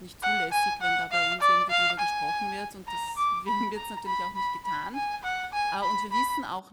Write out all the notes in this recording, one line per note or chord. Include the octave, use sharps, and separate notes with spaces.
F#5
G#5
F#5
F5
D5
F5
G#5
A#5
D6
B5
A#5
B5
B5
B5
G#5
F#5
G#5
B5
B5